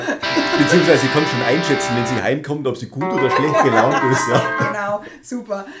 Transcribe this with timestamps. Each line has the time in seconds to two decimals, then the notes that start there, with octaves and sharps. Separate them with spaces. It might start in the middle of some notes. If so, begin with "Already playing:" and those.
0.23 G3 E4
3.01 F#3
3.17 B4
3.31 C6
3.44 G#3
3.57 D#5
3.72 E4
3.86 G#3
4.00 D#4
4.17 B5
4.31 A3
4.44 C5
4.58 C#4